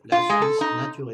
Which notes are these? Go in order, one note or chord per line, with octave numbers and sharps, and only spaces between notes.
F4
G#3
A4
D#4